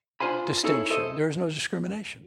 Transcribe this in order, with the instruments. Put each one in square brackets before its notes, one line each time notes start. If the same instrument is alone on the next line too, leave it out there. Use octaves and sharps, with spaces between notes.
[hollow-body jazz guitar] D4 F4 C5 G#5 B5
D#4 E4 G#4 A4 C#5
A4 C5 D#5 E5